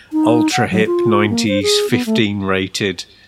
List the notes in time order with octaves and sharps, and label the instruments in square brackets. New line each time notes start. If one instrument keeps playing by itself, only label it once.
[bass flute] D#4
F#5
F#3
F4
A#3
C5
G#4
B3
A3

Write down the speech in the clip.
ultra hip 90s 15 rated